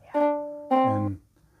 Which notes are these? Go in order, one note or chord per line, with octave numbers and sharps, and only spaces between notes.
D4
C4